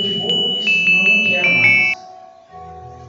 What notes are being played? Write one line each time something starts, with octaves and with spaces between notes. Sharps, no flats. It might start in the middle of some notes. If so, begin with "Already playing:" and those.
Already playing: F#7
F#7
E7
E7
E7
E7
D7
C#7